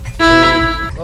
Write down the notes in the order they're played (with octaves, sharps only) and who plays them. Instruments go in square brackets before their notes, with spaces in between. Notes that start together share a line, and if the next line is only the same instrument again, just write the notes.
[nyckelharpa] E4